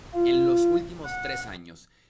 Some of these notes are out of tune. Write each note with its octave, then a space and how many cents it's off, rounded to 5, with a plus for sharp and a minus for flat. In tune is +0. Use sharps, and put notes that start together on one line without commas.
F4 -20
F#5 -20